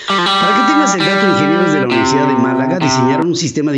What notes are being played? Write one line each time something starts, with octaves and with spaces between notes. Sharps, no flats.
G3
F3
G3
G3
C3
C3